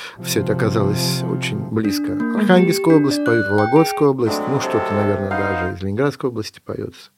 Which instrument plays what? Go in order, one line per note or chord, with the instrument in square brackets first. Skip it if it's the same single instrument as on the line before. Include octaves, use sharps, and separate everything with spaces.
[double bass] C3 F3
[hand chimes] D4
A#3
G4
D4
D5
F#6
G5
G#4
[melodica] F#3 G#3 C4 [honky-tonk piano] A3 D4
[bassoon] C3 [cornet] A4
[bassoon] B3 [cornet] D#4 [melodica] C5 [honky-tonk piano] F5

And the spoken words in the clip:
все это оказалось очень близко. Архангельская область поют, Вологодская область, ну, что-то, наверное, даже из Ленинградской области поется.